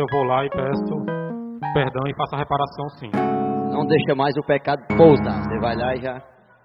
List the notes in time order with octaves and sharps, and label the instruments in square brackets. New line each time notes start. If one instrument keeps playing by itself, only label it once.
[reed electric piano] B5 G#6
F#3 C#5
F#3 G#3 D#4
E3 B4 D#5 G6
A#3
D3 G5 G#5 A#5
[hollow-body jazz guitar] G#2 C#3 A3 F#4
[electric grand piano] D2 G#2 G#3 C#7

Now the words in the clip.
Eu vou lá e peço perdão e faço a reparação sim. Você não deixa mais o pecado pousar, você vai lá e já